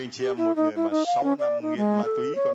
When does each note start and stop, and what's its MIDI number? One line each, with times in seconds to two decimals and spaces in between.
0.21 0.33 67
0.37 0.55 64
0.56 0.69 63
0.76 0.87 64
0.91 1.03 63
1.06 1.21 77
1.23 1.33 61
1.39 1.60 74
1.62 1.75 63
1.77 2.03 56
2.05 2.33 69
2.35 2.51 73